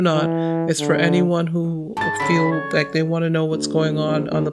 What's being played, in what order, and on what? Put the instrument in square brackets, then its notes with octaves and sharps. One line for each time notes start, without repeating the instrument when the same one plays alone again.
[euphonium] E3
D3
[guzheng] G#2 [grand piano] A5 A6
[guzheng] D3 F#3 C#4 [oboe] B5
[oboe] C#5
[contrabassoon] D2
A#1
D#2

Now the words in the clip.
not. It's for anyone who feel like they want to know what's going on on the